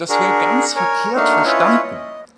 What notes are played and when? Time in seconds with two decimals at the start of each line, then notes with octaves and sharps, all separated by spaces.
0.09 D4 F#4 G#4 A#4
0.76 A#4 C#5 G#5
1.16 A3 A#3 D4 D#4 F#4 F5
1.45 C#4 E4 F4 B4 C#5 D#5
1.83 D#5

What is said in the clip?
das wäre ganz verkehrt verstanden,